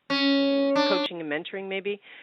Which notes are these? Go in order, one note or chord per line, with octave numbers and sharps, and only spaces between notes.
C#4
D4